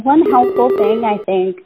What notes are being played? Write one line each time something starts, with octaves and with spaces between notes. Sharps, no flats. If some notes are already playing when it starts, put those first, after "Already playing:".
G#4
G4
G4
G4
G4
G#4
A4